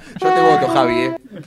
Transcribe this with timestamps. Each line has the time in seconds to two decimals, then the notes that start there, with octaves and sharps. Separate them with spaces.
0.22 F#4
0.67 E4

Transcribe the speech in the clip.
Yo te voto, Javi, ¿eh?